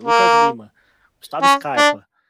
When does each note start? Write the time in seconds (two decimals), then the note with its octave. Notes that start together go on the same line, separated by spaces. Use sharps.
0.04 A#3
1.42 C#4
1.77 D4